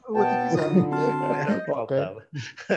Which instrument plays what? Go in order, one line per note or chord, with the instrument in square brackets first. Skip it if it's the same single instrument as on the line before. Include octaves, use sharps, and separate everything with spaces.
[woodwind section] D#2 B2 [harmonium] B3 G5 A5 [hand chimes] B4
[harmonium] D3 [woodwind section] F#3 D#6 [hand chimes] D#4 F4
[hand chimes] C4 F#4 F6 [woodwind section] A5 C6
[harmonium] D#5 [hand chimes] G6 A#6